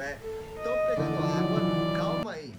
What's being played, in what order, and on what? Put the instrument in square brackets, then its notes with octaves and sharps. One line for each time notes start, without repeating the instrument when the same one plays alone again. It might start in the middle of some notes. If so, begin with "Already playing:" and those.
[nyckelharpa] A4
D#5
[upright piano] D3 E3 [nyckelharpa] D5
[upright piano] D#3 F3
E3 F#3
E3 F#3